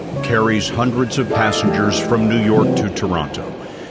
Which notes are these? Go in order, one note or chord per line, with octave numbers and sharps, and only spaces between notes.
C#3 C#5
E4 G#4 A4 D5 D#5 F5
E3 G#3 A3 G4
C3 E3 F#3 B3 C4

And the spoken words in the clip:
carries hundreds of passengers from New York to Toronto.